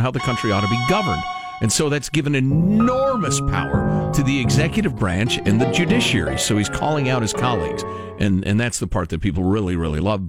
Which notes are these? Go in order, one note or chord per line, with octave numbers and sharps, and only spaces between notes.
F#5 C#6
G#1
D#6
C#3
G6
G#1
C#6
C#2
F4 G4
G3 A3 F#4
C4 G4 A#4 E5 G5
D4 G#4 B4
A#2 F3 F#3 A#3
D5 E5 F#5
C#3 G#4 C5 F6
G#2 A3 G#4
F#3 D4 A4 C#5 D#5
F#2 A2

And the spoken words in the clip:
how the country ought to be governed. And so that's given enormous power to the executive branch and the judiciary. So he's calling out his colleagues. And, and that's the part that people really, really love.